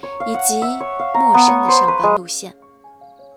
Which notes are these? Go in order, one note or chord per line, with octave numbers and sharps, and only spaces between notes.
C#5
F5
F#5
E5
C#5
F5
A#5
B3
C#5
C5
B4
G#3